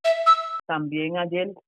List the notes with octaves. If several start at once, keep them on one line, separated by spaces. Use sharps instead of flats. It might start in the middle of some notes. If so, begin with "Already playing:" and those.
E5
E6